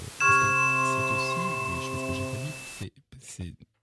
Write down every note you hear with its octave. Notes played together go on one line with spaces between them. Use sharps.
C3 C6 C#6 F6 G#6 E7